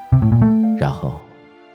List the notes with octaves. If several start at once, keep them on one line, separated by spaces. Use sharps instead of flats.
C3
A2
A#2
A3